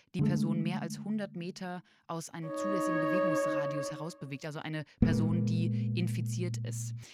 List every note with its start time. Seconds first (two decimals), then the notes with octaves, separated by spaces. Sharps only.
0.19 D3 G#3 A3
2.47 D#4 C#5
5.02 A#2 G#3 A#3 B3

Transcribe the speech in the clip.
die Person mehr als 100 Meter aus einem zulässigen Bewegungsradius herausbewegt. Also eine Person, die infiziert ist.